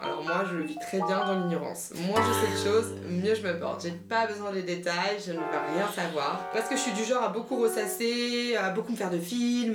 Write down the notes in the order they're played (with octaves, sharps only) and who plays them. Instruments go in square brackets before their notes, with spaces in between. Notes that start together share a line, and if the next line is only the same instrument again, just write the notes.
[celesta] F4 A#5 G7
C#6 F6 F#6 E7
D4 D#4 E7
F5
A#4 D#5 G#5 A#5 D6
F#5 G5 C#6 F#6 G7
[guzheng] G2 A4 B5
[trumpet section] F4 G4 A4 D#5 E5
G4 A#4 C#5 F#5 G5
F#4